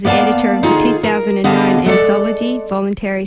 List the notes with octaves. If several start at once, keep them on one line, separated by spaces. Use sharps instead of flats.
A#3 B3 D5 F5 A5
D2 D#4 F4 G#4
A#4
D3 B3 G#4 D#5 F5 A5
G#3 A4 D5